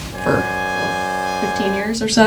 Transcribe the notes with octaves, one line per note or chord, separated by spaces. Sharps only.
F#2 C5 D5 G#5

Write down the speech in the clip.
for fifteen years or so.